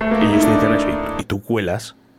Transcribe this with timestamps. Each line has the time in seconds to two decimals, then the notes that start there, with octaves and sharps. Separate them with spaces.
0.01 A3
0.11 A#3
0.21 D#4
0.33 E4
0.43 D4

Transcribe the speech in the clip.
ellos te dicen eso y, y tú cuelas,